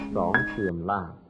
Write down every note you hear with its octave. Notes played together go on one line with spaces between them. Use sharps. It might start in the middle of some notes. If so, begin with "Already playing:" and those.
Already playing: G#3 C#4
G#3
D#4 G#6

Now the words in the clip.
สองเสื่อมลาบ